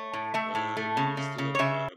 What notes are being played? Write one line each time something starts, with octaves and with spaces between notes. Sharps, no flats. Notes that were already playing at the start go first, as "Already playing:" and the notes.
Already playing: A3 C#5
A2
A3 E5
A2
A3
C#3
C#3
C#3
C#5
C#3 E5